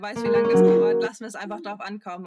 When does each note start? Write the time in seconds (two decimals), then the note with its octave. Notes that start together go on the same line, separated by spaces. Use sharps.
0.16 A#3
0.25 G#3
0.35 A#3
0.44 C#4
0.54 F#3